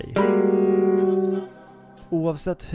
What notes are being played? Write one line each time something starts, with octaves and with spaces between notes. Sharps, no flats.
G3 G#3 A#3 F#4 B5